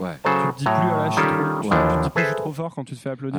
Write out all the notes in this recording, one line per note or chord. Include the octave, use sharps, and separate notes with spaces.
C#3 F#3 A4 C5 A5
A2 F#3 A#5
D#3 G3 C#4 F4 G4 A4
D#2 E3 F3 D4
G#4 A4 B4 C5 E5